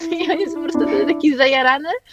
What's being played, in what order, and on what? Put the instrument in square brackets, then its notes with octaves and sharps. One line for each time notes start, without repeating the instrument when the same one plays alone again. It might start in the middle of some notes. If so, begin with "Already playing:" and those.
Already playing: [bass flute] E4
[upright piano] D4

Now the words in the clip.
I on jest po prostu wtedy taki zajarany,